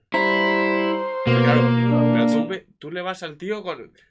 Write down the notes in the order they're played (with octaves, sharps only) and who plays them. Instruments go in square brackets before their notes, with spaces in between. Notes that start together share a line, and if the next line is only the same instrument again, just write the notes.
[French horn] G3 [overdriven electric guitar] E4 [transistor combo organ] C5 [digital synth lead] A#5
[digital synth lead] B2 [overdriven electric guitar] A#3 [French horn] B3
[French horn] D4